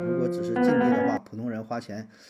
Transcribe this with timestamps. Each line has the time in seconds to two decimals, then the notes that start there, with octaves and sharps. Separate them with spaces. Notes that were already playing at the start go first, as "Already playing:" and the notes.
Already playing: F3
0.56 B3
0.68 A#3
0.81 B3
0.92 C#4